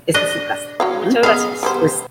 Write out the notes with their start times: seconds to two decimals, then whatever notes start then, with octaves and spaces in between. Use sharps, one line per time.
0.14 D4 D#5
0.80 F#4 C#5 F5
1.23 B3 G#4 D#5 F5
1.63 G3 B3 C5